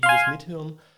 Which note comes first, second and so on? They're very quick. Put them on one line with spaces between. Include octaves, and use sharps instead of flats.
F5 C6 G#5